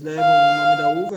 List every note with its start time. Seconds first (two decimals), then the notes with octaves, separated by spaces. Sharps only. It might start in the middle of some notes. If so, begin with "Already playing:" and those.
0.19 F5